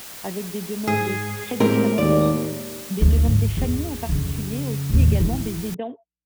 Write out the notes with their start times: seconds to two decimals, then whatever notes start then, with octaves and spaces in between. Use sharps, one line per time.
0.87 G#2 G#4
1.60 A2 G#3 A#3 C4 G4 A#4
1.98 D#2 D5
3.01 D2
3.25 G#1
3.57 E2
4.09 F2 C#3
4.89 D#2 A2
5.20 E3